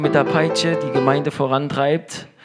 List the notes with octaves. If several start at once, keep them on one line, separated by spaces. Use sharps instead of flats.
A2 E3 E4 G4
G4 B4
A4 C5
A4 C5
G4 B4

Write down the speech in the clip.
mit der Peitsche die Gemeinde vorantreibt